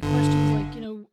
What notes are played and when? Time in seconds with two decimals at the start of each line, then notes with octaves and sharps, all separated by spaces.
0.01 G1 D3